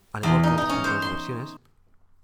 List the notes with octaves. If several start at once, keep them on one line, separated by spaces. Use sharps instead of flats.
E2
D#4
D#4
C#4
C5
C6